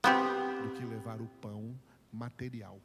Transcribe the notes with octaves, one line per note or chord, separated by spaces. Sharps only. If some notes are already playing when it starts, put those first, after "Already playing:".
B3 C4 G4